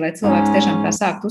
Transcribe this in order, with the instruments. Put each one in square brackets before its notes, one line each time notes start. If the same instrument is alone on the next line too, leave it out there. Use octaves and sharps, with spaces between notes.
[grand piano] G#2 [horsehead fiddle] C#4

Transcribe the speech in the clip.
lai cilvēks tiešām tā sāktu